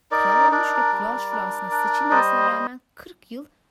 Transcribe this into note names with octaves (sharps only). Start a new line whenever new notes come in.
D#4 A#4 D5
D4 A#4 D5
G3
D4
D4
G3 C5 D#5
G3